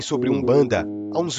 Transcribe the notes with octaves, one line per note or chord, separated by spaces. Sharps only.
B2
C#3
B2
G#2